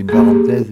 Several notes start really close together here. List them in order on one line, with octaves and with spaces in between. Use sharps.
G#4 A#3 G4